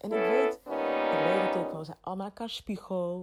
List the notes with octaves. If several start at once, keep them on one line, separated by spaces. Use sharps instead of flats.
B3 C#4 E4 A4
A#2 G3 A#3 B3 C#4 D#4